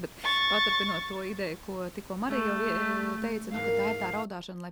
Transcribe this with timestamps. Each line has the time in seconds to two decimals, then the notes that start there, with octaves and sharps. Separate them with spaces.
0.23 C#6 A6
2.29 G#3 A3 A4
3.54 G#2 E3 A#3 F5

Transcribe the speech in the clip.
Bet paturpinot to ideju, ko tikko Marija jau teica, nu, ka tā ir tā raudāšana, lai